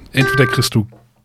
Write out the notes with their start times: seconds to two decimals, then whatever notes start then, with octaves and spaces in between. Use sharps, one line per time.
0.21 G4